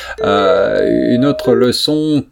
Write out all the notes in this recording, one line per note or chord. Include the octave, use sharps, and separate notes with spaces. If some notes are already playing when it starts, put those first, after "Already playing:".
A4
B4
D#5
G4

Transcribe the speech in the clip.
une autre leçon